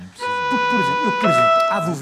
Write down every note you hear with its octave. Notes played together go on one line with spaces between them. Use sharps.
B4
E5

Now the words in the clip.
precisa. Porque, por exemplo, eu, por exemplo, há dúvidas...